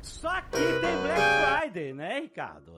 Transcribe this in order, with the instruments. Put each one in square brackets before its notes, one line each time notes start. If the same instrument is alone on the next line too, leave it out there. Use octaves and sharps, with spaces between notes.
[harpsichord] C2 A#4 [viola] B4
[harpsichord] F#2
[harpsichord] C#3 G3 [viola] G5 G#5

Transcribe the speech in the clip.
Só que tem Black Friday, né, Ricardo?